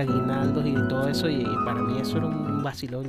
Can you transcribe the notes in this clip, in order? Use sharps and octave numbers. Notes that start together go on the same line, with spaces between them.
A2 F#3 B3 E6
A2 F#3 B3
A2 F#3 B3 F#6
A2 F#3 B3
A2 G#3 B3 E6
D#6
C#6
A2 G#3 B3 D#6
A2 G#3 B3
A2 G#3 B3 E6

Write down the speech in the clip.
aguinaldos y todo eso, y, y para mí eso era un vacilón,